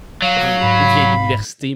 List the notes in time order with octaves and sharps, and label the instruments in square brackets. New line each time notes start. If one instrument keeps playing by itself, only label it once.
[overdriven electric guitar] F#3 [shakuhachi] F5
[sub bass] G#2 [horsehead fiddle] B5